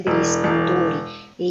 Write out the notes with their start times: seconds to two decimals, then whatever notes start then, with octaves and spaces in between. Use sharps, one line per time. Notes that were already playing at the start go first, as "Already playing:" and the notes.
0.07 E1
0.44 E1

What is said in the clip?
degli ispettori e